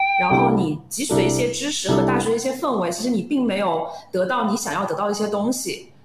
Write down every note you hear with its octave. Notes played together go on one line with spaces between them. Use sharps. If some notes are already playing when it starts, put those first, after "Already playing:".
Already playing: G5
C2 C3 G3 D4 A4
C2 C3 G3 D4 A4
C2 C3 G3 D4 A4